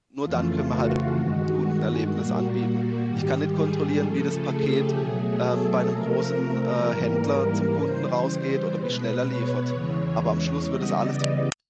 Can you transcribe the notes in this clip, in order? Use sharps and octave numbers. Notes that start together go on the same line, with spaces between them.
F2 C#3 E3 A3 F4
F#4
G2 D#3 G#3
A#2 G3 A#3
G#2 D#3 G3 G4
G#4
C#3 F3 A3 A4
G#4
G4
B2 F#3 A3 G#4
A4
C3 F3 A3 A#4
G#2 E3 G3 A#3
C#3 E3 G3 C5
C5
B2 G#3 B3 B4
C#5
E2 C#3 E3 G#3
C#3 E3 G3 B3 D#5
D5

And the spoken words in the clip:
Nur dann können wir halt Kundenerlebnis anbieten. Ich kann nicht kontrollieren, wie das Paket ähm, bei einem großen äh, Händler zum Kunden rausgeht oder wie schnell er liefert. Aber am Schluss wird es alles